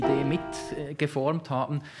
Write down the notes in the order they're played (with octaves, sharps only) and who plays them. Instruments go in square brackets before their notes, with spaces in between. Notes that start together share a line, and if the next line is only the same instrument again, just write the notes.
[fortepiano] F3 A#3 E4 G4